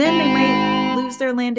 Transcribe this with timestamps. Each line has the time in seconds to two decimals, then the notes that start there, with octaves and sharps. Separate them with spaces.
0.05 G#1 C4 B5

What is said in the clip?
then they might lose their land